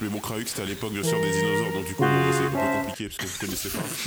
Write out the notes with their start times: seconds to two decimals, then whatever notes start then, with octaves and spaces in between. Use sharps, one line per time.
1.03 E3 A#4
1.99 C#3 F4 F#4 G#4 G6
2.55 C#4 C5 E5 A5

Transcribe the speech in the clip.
Mais bon, Krauk, c'était à l'époque, bien sûr, des dinosaures. Donc, du coup, bon, bah, c'est un peu compliqué parce que vous connaissez pas.